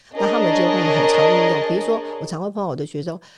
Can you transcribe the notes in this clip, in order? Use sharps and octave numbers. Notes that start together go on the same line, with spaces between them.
D4 G#4 A#4 C#5 D#5 A5